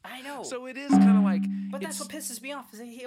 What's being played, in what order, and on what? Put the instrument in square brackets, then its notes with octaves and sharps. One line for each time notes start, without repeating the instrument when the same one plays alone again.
[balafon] G3 C#4